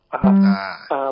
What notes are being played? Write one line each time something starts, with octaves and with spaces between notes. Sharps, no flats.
G3